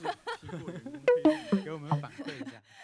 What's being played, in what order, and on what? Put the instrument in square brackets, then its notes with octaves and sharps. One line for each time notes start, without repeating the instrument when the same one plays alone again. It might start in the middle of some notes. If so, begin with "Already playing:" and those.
[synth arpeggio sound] B4
D#4
G3
D3